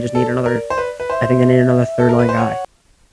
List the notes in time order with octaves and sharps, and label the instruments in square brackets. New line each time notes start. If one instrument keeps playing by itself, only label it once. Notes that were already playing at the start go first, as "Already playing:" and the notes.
Already playing: [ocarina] D5
[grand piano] A4
A#4
C5
B4
B4
[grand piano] C5 [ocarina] E5
[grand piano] A4
A#4
B4
C5
[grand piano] C#5 [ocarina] F#5